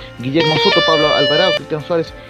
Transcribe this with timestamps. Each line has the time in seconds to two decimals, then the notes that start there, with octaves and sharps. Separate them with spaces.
0.41 A#4
0.57 A#4
0.72 D5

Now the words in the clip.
Guillermo Soto, Pablo Alvarado, Cristian Suárez